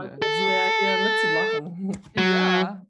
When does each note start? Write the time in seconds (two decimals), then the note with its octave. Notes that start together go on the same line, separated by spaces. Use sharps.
0.22 A4
2.18 F#3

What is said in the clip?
Freut mich so, sehr, hier mitzumachen. Ja,